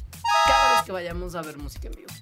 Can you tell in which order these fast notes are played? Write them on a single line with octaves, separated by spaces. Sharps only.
A#5 G#5 D#6 E5